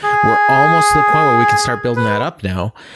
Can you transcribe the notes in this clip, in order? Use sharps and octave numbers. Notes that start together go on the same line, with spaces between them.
G#4
B4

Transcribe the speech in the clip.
we're almost to the point where we can start building that up now,